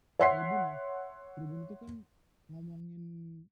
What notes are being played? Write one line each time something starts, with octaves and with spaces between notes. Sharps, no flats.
C#5 E5 F#5 C6 B6 C7